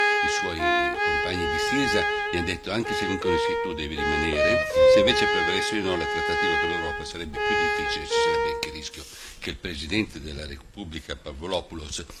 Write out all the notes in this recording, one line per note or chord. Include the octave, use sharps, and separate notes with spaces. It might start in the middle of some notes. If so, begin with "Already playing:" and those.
Already playing: G#4
F4
G#4
G#4
G#4
A#4
G#4
D#5
C5
G#4
G#4
G#4
A#4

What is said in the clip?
i suoi compagni di Sirisa gli hanno detto anche se vincono sì tu devi rimanere, mm-hmm. se invece prevalesse o no la trattativa con l'Europa sarebbe più difficile, ci sarebbe anche il rischio che il Presidente della Repubblica Pavlopoulos